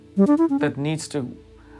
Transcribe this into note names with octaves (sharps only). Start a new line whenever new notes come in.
G3
D4
E4
C#4
D4